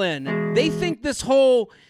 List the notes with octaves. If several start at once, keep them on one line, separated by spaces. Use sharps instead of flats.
E2 B2 G#3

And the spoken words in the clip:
in, they think this whole